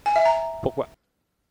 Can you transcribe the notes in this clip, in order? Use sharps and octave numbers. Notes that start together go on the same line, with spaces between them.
G#5
E5
A#5